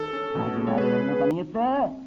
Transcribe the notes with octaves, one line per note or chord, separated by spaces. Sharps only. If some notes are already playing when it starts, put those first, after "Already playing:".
Already playing: A4
C#4
B2
G#3
C#5
B2 G#4 B4
C#4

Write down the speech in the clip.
ഹാജിമാര് വരുന്ന സമയത്ത്